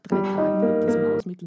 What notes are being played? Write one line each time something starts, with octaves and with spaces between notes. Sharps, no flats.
G3
D#4
A#3
A#3